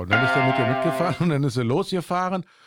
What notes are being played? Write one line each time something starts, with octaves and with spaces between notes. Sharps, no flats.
C3 F5